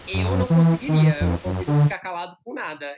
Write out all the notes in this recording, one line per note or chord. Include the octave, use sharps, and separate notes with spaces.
F#2
E3
D#3
F2
F#2
D3